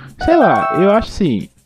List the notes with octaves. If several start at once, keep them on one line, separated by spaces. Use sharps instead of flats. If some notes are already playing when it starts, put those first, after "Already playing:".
F#5
E5
G5
C#6
E6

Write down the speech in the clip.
Sei lá, eu acho assim.